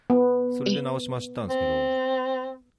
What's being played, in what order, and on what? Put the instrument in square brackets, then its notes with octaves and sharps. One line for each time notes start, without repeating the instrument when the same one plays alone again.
[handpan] B3
[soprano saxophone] C4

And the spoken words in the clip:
それで直島知ったんですけど、